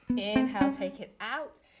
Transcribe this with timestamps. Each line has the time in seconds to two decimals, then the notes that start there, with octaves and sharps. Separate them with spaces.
0.10 B3
0.36 C4
0.61 C#4